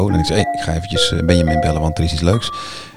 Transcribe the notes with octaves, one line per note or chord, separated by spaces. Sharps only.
D4
F5
B4
C5
F5
D6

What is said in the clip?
Dan denkt ze, hey, ik ga eventjes Benjamin bellen, want er is iets leuks.